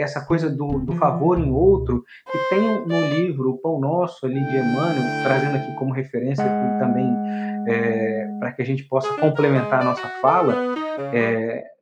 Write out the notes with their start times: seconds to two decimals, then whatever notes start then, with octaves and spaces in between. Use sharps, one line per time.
0.30 D#3
0.70 D1 C4
0.88 E3 F3
1.36 C#2 B2
2.29 C5
2.91 D5
4.36 D3 A3 E4 G5
6.38 G#3 F#5
9.03 G#4
9.17 D4
9.35 A#4
9.53 G#3
9.80 D5
9.96 F#4
10.24 A4
10.48 B3
10.75 D#4
10.97 C#3
11.18 G3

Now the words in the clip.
essa coisa do, do favor em outro, que tem no livro O Pão Nosso, ali de Emmanuel, trazendo aqui como referência e também é, para que a gente possa complementar a nossa fala, é,